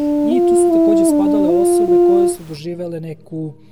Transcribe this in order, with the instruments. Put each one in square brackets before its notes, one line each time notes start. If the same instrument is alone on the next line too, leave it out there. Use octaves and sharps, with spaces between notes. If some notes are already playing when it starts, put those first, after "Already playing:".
Already playing: [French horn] D4
F4
E4
D4
F4
F4